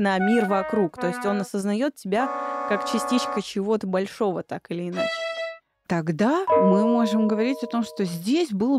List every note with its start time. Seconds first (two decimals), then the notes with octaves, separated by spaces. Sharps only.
0.19 F#5
0.48 D#4
0.98 B3
2.18 B3 C#4 D4
4.95 E5
6.47 A#4 D#5 B5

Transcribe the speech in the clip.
на мир вокруг. То есть он осознает тебя как частичка чего-то большого, так или иначе тогда мы можем говорить о том, что здесь было